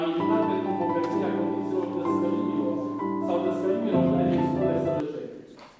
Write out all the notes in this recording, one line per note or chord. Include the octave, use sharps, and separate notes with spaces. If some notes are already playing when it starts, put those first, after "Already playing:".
A2 G3 D4 B5
A5
G5
A5
B5
A2 G3 D4
A2 G3 D4 C6
A2 G3 D4 B5
E5
E5
D5
G1 F2 C3 F3 C4 E5
F5
A5
D5
E5
C4 E5